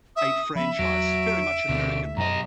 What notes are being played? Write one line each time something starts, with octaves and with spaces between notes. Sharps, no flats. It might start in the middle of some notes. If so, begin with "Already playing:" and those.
E5 D#6
F3 B3 E5 B5
E2 F#3 D7
D2 B2 D3
B1 F#2 D#5 A#5